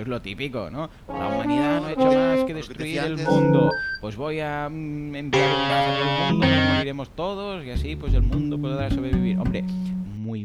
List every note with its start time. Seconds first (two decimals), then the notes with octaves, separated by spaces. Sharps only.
1.08 G#2 F3 C#4
1.44 D4
1.96 C4
3.27 D3 F3 C#4 D#4 B4
3.71 G6
5.34 C#3 G4 C5
5.70 D5 F5
6.29 E3 G#3
6.43 F#2 D#3 C4
7.75 D2
8.07 F#1
8.32 D3
8.79 G#2
8.91 C#4
9.13 F#3
9.45 F#3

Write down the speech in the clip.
es lo típico, ¿no? La humanidad no, ha hecho más que destruir el mundo, pues voy a mm, enviar un gas a todo el mundo, nos moriremos todos y así pues el mundo podrá sobrevivir. Hombre, muy